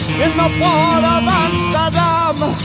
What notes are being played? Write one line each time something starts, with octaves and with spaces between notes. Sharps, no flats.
D#3
A#3
F3